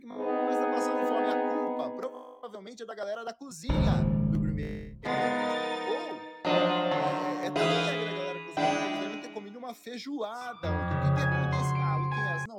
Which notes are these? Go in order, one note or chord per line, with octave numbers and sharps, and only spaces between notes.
B3 C4 D#4 G#4
D#1 G#1 C#2 F3
F3 G#3 B3 D#4 A#4 A6
F3 F#3 D4 D#5 F#5
D3 F#3
E3 E4 G#4 C5 F5
G#3 D4 E4 G5
D6
F2
C#3
G#5
F#4
C6
D7
G#5